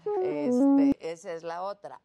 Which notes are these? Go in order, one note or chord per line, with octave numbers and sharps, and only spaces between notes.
G#4
F#4
D4
B3
C#4